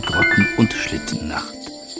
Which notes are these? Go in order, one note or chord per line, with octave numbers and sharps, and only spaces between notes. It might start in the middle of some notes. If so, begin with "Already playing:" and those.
F#7
F#6
C7
A6
D7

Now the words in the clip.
Grotten- und Schlittennacht.